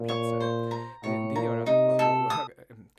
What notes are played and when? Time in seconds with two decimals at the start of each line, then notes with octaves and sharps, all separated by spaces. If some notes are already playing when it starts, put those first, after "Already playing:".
Already playing: A#2
0.09 C#5
0.40 C5
0.71 A#5
1.03 A2 C#5
1.35 A#2 A#5
1.66 C3 D#4
1.99 A4
2.30 D#6